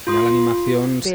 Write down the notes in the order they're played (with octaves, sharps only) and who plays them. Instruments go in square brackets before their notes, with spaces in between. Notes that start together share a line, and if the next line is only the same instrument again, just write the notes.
[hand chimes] F4 C6 D#6